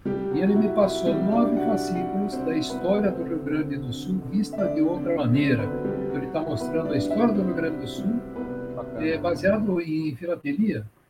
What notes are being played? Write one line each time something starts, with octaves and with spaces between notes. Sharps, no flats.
C2 G3 G4
F#3 F#4
C2 F#4
E4
C2 E4
G3 G4
C2
D4 D5
C2 F#4 F#5
C3 F#4 F#5
C3 C4 C5
C2 B3 B4
D2 C4 C5
D3
D3
D3
E5
D2 D4 D5
D3 C4 C5
D2 C4 C5
B3 B4
F#3
G3 G4
C3 F#3 F#4
E4
C2
B3 B4
G3 D4 D5
E4 E5
C2
C4 C5
G3
G3
C2 B3 B4
C3
G1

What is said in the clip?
E ele me passou nove fascículos da história do Rio Grande do Sul vista de outra maneira. Então, ele está mostrando a história do Rio Grande do Sul, é, baseado em filatelia.